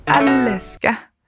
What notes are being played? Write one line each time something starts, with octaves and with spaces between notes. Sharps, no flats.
D3
G2
A3
B2